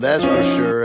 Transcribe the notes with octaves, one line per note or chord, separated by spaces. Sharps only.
F3 C#4 D#4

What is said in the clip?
That's, That's for sure.